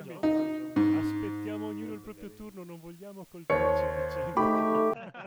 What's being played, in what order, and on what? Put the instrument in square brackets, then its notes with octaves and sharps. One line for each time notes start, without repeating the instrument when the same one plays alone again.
[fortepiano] D#4
G#2
[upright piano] D#2 C#5 C#7 [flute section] C5
[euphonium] A3 [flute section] D#4 G#4 C#6 [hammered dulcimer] G4 [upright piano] B5